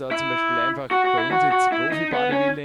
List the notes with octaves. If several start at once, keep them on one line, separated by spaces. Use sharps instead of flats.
E4
F#4
F#4
E4
F#4
F#4
E4
D#4
B3
C#4